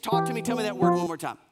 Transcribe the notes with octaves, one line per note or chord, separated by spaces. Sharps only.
E3 G4
B3
F3 F4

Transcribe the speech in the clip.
Talk to me, tell me that word one more time.